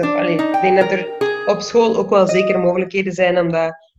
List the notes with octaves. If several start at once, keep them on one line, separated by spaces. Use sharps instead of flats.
D4
D#4
G5
A#4
G#4
D#5